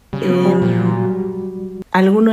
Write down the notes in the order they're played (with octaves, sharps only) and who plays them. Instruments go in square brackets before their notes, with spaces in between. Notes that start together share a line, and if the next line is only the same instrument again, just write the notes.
[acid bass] C#3 [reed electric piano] G3
[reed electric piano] B3
G3
[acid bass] A#2 [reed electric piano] F#3
[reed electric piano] F#3
F#4
G3